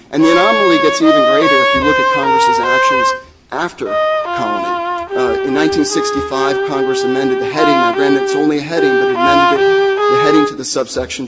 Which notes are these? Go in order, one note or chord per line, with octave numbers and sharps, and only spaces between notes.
C#5
D#5
C#5
C5
A#4
C5
D#5
F4
G4
G4
G#4
G4
G4
F4
G4
G4
F4
G4
G#4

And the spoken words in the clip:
And the anomaly gets even greater if you look at Congress's actions after Colony. Uh, in 1965, Congress amended the heading. Now, granted, it's only a heading, but it amended it, the heading to the subsection